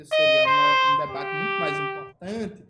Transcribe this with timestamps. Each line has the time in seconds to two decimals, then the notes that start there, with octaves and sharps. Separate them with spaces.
0.12 D#5
0.46 C5
1.08 G4